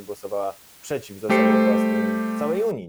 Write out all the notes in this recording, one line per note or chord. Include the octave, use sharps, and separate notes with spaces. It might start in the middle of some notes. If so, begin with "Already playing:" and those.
G3 A3 G4 C5 C7 C#7